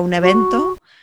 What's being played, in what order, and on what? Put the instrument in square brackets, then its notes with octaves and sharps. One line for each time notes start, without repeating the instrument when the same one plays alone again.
[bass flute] F#4